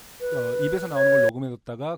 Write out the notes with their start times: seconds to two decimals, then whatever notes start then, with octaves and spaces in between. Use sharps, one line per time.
0.20 B4
0.94 C#5